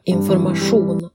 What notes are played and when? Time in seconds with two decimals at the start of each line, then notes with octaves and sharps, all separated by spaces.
0.11 G2
0.28 E3
0.44 E3
0.61 G3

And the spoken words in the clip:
information,